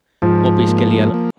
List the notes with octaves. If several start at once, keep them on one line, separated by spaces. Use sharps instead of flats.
G#2 F3
A#3
A#3